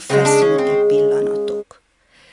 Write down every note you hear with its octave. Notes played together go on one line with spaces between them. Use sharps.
C#3 E3 G#3 C4
D4
C#4
C4